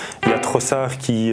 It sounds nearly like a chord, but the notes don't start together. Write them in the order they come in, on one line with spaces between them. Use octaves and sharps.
G4 B3 C4 F4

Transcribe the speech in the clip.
Il y a Trossard qui...